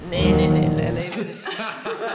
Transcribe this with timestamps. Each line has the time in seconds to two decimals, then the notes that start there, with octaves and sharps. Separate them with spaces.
0.15 D#2 D#3 F3 F#3
0.60 A#2